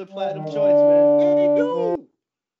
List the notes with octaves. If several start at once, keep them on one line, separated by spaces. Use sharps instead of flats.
G3
D#3
D3
F3